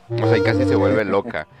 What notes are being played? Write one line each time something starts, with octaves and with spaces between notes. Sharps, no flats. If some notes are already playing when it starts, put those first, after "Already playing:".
A#2
A2 A#4
G2
A2
G2 A#4
C5
A#4
C5